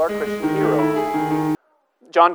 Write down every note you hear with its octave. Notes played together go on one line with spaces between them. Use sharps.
G#3
G#3
D#3
A3
E4
G#4
D#3
D#3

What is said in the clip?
our Christian heroes. John